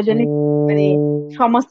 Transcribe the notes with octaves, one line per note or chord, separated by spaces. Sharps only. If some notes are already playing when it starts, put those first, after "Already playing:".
D3